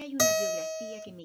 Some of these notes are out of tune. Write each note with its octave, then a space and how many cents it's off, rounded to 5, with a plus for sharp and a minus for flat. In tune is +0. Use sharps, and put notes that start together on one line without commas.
D#5 +40